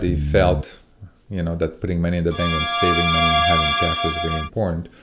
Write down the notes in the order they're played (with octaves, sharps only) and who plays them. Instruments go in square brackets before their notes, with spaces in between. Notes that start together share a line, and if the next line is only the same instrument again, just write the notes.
[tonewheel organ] D2
[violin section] F5 D6 G#6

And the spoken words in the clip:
they felt you know that putting money in the bank and saving money and having cash was really important